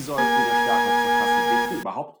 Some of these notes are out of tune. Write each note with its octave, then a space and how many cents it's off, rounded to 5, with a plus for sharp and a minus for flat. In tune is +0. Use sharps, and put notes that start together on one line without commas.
A#3 +35 G#5 +0